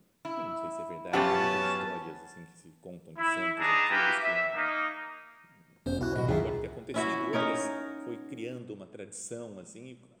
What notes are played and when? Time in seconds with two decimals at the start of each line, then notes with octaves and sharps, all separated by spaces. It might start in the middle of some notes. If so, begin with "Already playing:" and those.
0.25 E4
1.13 F#2 F3 B3 C#4 F4 G4 F#5 A5
3.18 E4
3.59 B3 D4 D#4 G#4 A5 A#5
3.89 A#3 E4 F#4 G4 B4
4.22 E5
4.55 A#3 D#4
5.86 F1 B3 C#4 C5
6.01 C2 E4 F#4 F#6
6.16 B2 F#4 D#5
6.28 C#2 F#2 A#2 D#3 F4 G#4 E5
6.94 C#4 E4 F#4
7.33 C#4 D#4 A#4 C#5